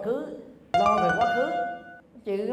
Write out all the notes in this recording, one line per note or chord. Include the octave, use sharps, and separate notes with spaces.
F5
D6
F#5
F#6
F5